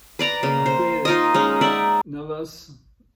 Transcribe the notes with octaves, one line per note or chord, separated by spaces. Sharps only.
B4 D5 A#5
C#3 A#3
C5
D#4 F4 A#4 D#5
G#3 C#4 D#4
D#4 D5 E5 F#5